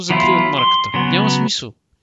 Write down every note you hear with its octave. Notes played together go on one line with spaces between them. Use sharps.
E3 F#3 B3 E4 F4
C6
C#3 F#3 B3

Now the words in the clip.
закриват марката. Няма смисъл.